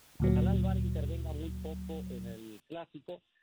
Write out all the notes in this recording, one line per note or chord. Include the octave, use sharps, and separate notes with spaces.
D2 A#2 F#3